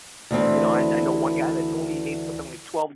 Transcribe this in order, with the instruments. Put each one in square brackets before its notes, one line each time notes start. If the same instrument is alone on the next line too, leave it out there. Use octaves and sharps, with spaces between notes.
[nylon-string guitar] D2 E3 C4